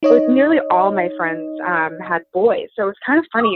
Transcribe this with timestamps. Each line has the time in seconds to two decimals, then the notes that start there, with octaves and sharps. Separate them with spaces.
0.03 D#4 C#5 D#5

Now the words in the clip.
nearly all my friends um, had boys, so it was kind of funny.